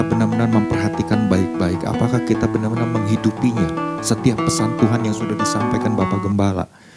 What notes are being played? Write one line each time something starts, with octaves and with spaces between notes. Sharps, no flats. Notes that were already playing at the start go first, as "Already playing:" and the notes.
Already playing: E3
E2
B3
E4
E3
E2
B3
E4
E3
E2
B3
E4
A2
B1
E3
D4
A2
B1
E3
D4
A2
B1
E3
D4
A2
B1
E3
D4
B2
B1
F#3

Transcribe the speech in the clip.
benar-benar memperhatikan baik-baik? Apakah kita benar-benar menghidupinya? Setiap pesan Tuhan yang sudah disampaikan Bapak Gembala,